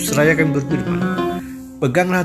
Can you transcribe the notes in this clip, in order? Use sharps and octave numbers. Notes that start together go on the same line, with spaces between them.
A3
C#4
C#4
F#3
F3
F#3
F4